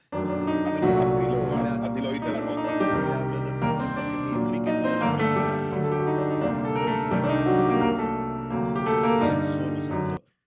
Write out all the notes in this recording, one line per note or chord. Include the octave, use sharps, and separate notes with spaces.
F#2 D#3 F#3 A3 D4
D4
D#4
D#4
C2 A#2 F#3 A3 F#4
A#2 G3 A#3
A#2 A3 D#4
D4
D#4
D4
D#4
G3 G4
C2 C3 D#3 G3
D#2 D#3 G3 A#3 A#4
C4 C5
D4 D5
A#2 F#3 A#3
D#4 D#5
C4 C5
G2 D3 A3 A#3 A#4
A3 A4
G3 G4
D2 D3 F#3 A3
A4
G4
F#4
D#4
D4
D#4
D2 C3 G3 A#3 D4
A4
A#4
A3 A4
C2 C3 D#3 G3 A3 G4
D4
D#4
F#3 F#4
G3 G4
A#3 A#4
C2 C3 F#3 A#3 A#4
A3 A4
D2 C3 F#3 A#3
G4
A3 A4
A#3 A#4
G2 D3 G3 D#4
F#2 D3 F#3 D#4